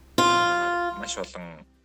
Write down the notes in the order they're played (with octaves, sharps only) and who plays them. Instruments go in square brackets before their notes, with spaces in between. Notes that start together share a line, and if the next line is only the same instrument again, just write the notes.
[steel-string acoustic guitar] F4